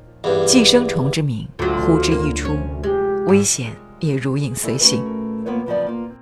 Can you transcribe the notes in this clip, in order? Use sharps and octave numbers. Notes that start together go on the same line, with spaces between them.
E2 G2
D2 D3 F#3 F4
A#3
C#4
G#3 G4
G#2
D2 G2 E4 F4 A4
A3 C#4 F#4 B4
A#3 B3 F4 B4 C#5
G2 C#3 F3 F#3 B3 D5
A#3 F4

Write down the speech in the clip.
寄生虫之名呼之欲出，危险也如影随形。